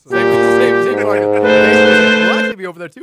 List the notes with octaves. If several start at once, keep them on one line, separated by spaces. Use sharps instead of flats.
A#2 G4
G#2
A3 B4 C5
B4